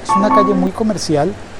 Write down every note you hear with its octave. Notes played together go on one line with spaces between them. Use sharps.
A5 C#6
C4
A5 C#6
C4